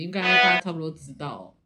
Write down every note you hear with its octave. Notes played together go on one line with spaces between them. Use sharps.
A3 B3 E4 B4